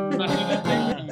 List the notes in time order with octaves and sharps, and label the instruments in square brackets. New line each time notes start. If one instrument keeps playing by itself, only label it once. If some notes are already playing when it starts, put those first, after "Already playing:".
Already playing: [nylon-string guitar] G3
[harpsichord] C#3 F3 G#3
[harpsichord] D#2 C#3 G#3 [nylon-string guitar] F3
[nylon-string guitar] D#3